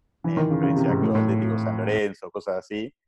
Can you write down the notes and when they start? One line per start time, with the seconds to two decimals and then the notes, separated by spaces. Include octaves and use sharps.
0.24 E3
0.37 D#3
0.50 C#3
0.63 C#3
0.76 C3
0.89 G#2
1.02 A2
1.15 A2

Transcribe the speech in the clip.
en referencia al Club Atlético San Lorenzo, cosas así.